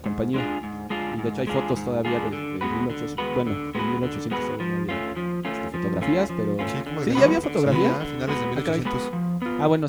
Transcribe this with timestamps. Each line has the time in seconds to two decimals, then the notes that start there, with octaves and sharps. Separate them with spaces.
0.06 G#2
0.34 G#3 D4 F4 G#4
0.63 G#2
0.90 G#3 D4 F4 G#4
1.19 G#2
1.47 G#3 D4 F4 G#4
1.76 G#2
2.05 G#3 D4 F4 G#4
2.33 D3
2.61 G#3 B3 F#4 B4
2.90 D3
3.18 G#3 B3 F#4 B4
3.47 D3
3.75 G#3 B3 F#4 B4
4.03 D3
4.31 G#3 B3 F#4 B4
4.60 F3
4.89 A3 C#4 F4
5.16 F3
5.45 A3 C#4 F4
5.74 F3
6.02 A3 C#4 F4
6.29 F3
6.59 A3 C#4 F4
6.87 D3
7.15 G#3 B3 F#4 B4
7.44 D3
7.72 G#3 B3 F#4 B4
8.00 D3
8.28 G#3 B3 F#4 B4
8.56 D3
8.85 G#3 B3 F#4 B4
9.13 F3
9.42 B3 F4